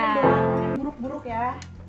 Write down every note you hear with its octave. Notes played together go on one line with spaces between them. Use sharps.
F2 C3 F3 A3